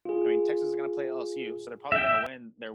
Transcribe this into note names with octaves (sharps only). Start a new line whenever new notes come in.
F4 G#4
E5 G5